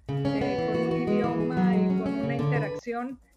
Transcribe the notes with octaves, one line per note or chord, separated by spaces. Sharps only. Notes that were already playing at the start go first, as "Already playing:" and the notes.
C#3
C#4
B3
E3
F#4
F#4
G#3
E3
G#4
F#3
G#3
C#4
C#4
C#3
D3
B4